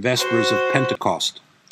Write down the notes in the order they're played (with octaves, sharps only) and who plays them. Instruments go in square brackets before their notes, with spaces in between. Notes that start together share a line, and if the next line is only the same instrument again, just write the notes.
[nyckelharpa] F#4 C5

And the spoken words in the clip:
Vespers of Pentecost,